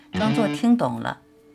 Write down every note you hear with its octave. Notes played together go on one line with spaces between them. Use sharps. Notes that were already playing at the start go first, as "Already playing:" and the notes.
F#2
A3
C#3
D3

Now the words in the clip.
装作听懂了，